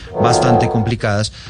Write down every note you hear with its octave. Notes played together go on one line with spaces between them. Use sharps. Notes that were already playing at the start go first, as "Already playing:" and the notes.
B2 D#3 F3 F#3 A3 B3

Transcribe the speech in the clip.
bastante complicadas,